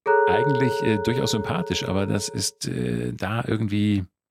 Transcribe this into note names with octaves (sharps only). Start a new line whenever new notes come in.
G#4 A4 C#5 A#5 F#6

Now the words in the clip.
eigentlich äh, durchaus sympathisch, aber das ist äh, da irgendwie